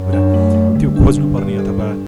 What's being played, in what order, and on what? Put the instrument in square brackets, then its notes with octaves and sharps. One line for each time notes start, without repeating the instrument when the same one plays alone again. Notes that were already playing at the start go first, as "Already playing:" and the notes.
Already playing: [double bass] F#2
[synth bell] D4
A3
A3
[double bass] G2 [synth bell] D3
[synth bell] D4
D3
G4
A4
D4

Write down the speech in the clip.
कुरा त्यो खोज्नुपर्ने अथवा